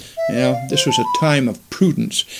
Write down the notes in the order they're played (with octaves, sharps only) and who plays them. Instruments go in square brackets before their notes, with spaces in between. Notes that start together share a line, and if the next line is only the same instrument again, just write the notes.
[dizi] E5
D5
F5
C5
A5
B5